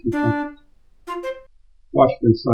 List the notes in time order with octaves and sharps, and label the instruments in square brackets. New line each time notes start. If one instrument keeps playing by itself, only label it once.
[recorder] D4
F4
C5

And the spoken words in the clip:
two countries. Washington